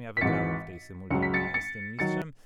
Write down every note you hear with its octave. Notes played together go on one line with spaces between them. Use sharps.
B6
G#1 G#2 E3 A6 C#7
C#2 C#3 F#3 C#7
B6
A6 C#7
A6 C#7
D#3 F#3 A6 C#7